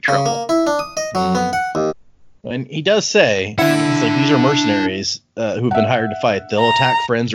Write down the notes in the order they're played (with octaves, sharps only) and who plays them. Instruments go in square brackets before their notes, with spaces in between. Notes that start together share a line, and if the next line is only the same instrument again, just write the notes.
[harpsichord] C#3
A#3
E4
D4
D#6
D#5
F#3
B3
F#5
D#2
[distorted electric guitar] D4 F#5 [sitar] E4
[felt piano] E5 F#5
[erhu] A#5